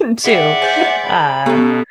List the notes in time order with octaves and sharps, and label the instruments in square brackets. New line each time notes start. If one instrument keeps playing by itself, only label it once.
[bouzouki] E4 G#4 G5 [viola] D5 [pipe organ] E5 F#5
[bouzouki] G#4 C5 [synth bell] G#5 G6 A6
[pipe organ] B5
[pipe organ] B2 [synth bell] B3 G4 [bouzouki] C#4 D#4 [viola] A4